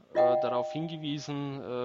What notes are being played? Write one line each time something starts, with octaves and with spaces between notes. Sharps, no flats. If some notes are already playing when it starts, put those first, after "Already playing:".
F4 D#5 F#5 G5